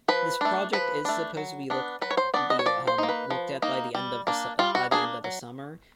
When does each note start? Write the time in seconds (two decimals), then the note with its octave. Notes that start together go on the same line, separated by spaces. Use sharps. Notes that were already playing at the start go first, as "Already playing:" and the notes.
0.08 F3 B4
0.41 A3 D4
0.73 F3 B4
1.05 A3 D4
1.37 F#3
1.70 B3 D4
2.01 F#3 B4
2.11 C#5
2.17 C5
2.34 B3 D4 D5
2.50 D#5
2.59 C#5
2.66 F3 D5
2.87 C5
2.98 A#3 D#4
3.09 B4
3.30 F3
3.62 A#3 D#4
3.95 G3
4.27 A#3 D4
4.59 G3 F4
4.75 F#4
4.91 A#3 D4 G#4
5.24 F#3